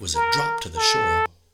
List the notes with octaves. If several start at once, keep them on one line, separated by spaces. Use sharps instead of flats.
A#4
A4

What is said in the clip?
was a drop to the shore.